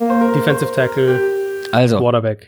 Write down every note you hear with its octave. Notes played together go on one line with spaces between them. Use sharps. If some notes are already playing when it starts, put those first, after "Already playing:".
Already playing: A#3
C5
A#4
C5
A#4
G4